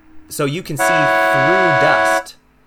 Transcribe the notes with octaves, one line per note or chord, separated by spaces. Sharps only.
E4 C#5 F#5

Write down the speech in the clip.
so you can see through dust